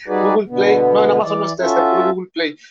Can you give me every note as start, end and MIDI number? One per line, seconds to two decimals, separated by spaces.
0.08 0.35 55
0.08 0.35 63
0.08 0.35 66
0.08 0.35 68
0.08 0.35 71
0.08 0.35 74
0.48 1.18 47
0.48 1.18 50
0.48 1.18 59
1.22 1.53 52
1.22 1.53 74
1.60 2.10 61
1.60 2.10 65
1.60 2.10 66
1.60 2.10 69
1.60 2.10 76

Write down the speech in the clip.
Google Play. No, en Amazon no está, está en Pro Google Play.